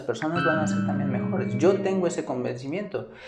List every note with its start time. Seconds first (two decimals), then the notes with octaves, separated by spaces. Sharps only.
0.36 C#3 E6 F#6 G6
0.53 A2 D3 G3
1.06 B1 A2 G#3
1.68 A#3 D#4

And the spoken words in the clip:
personas van a ser también mejores. Yo tengo ese convencimiento.